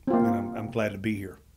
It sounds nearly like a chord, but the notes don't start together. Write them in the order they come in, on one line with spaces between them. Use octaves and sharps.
C4 F4 A#3